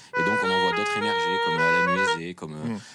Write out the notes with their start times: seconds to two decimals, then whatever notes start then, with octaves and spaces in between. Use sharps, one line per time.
0.14 B4
0.44 A#4
0.72 G#4
1.01 A#4
1.58 B4
1.87 C#5
1.96 B4
2.07 A#4